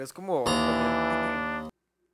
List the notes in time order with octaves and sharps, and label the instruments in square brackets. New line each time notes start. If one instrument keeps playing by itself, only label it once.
[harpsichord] D#2 A#5 [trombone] E3 [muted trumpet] D4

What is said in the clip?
Es como también